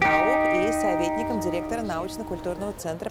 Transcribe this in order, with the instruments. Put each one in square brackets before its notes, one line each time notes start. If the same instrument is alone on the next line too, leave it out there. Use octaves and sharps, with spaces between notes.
[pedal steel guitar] D#4 G4